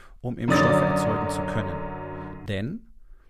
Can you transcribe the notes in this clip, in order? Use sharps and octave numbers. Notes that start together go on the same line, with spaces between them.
F#2 D3 F#3 D5 D#6 A6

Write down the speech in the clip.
um Impfstoffe erzeugen zu können. Denn